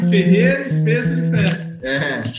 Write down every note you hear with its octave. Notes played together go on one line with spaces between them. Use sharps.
F3
D#3
E3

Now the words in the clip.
ferreiro, espeto de ferro. é,